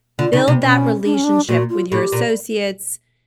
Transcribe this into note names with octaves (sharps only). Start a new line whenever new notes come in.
D3 F4
C#3 D#4
C3
B2 C#4
D4
C#4
D4
A#2 F#4
F4
A2 G4
A#2